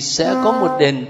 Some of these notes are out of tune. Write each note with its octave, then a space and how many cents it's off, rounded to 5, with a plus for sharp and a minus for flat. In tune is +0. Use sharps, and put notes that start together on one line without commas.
C4 -25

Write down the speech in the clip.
sẽ có một đền